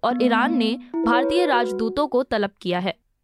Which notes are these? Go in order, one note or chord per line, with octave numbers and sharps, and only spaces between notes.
B3
A3
B3
E4
B4
C#5
B4
B4
F#4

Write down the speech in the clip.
और ईरान ने भारतीय राजदूतों को तलब किया है।